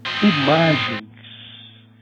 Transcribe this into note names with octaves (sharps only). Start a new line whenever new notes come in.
C4 D#5